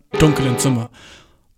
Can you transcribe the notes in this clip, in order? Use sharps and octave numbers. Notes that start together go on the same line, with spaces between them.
D3 G3 B3 G4 G#4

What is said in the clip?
dunklen Zimmer.